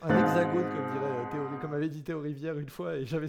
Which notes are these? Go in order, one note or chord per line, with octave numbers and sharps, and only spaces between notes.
G#2 B2 C4 F5 F#6 A6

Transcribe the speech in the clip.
Un hexagone, comme dirait euh, Théorie, comme avait dit Théo Rivière une fois et j'avais